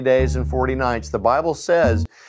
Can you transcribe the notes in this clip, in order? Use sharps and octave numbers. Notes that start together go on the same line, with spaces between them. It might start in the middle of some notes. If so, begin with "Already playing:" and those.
D2
F2 A#3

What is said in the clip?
days and 40 nights, the Bible says